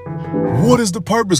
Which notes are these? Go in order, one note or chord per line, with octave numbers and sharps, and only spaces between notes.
D3 E3
E3
A3 D4 G4 B4
F2 F3
D3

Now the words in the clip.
What is the purpose?